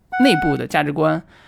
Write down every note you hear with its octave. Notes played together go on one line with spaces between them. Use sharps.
F#5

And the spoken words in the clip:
内部的价值观、